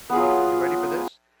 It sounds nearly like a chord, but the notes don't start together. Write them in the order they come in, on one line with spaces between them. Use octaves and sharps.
B3 G#4 F4 F#3